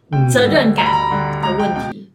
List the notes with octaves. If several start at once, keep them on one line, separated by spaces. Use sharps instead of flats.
D2 G5
D3 G3
D2 A#5
B5
A#5
D3 G3
C#2 A#5
G5
B2 G5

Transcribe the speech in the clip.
嗯责任感的问题。